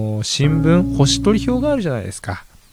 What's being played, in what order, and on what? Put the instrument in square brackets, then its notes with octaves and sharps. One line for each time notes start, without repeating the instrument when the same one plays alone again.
[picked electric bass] A#1 C#3 C#4